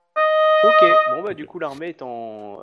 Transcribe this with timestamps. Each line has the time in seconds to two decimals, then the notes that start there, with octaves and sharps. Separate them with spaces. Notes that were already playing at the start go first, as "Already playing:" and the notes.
0.17 D#5